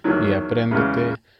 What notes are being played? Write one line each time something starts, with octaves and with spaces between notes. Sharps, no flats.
E2 D#3 F#3
E2 C#3 G#3 B3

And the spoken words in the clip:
y apréndete